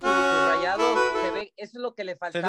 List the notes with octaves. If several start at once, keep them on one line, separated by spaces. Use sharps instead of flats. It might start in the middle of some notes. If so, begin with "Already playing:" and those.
C#4 F#4
E4 A4
F#4 B4
E4 A4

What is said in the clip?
Tu- tus rayados se ve, eso es lo que le Se faltaba.